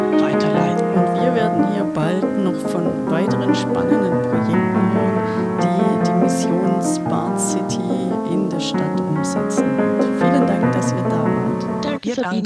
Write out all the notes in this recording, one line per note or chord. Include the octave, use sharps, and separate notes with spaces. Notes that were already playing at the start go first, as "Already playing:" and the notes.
Already playing: G#3 D#4 F#4
D#4
G#3
F3
A#3
F3
F3
F3
D4
D#4
G#3
C4
D#3
G#3
C4
G3
B2
D4
B3
D4
B2
A2
F#3
A2
A3
A3
F#3
F3
A3
F3
C4
A3
F3
D#4
A#2
G3
D#4
A#2
C4
A3
D#3
C#4
F#3
F#3
C#4
G#3
C4
G#3
C4
F3
C4
B2
B2
A3
F#3
F#3
A3